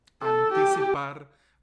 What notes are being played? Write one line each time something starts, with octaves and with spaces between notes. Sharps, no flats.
A4
G4